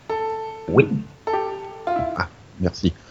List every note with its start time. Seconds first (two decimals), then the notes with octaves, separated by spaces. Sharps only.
0.10 A4
1.27 A4
1.33 G4
1.87 F4
1.96 E4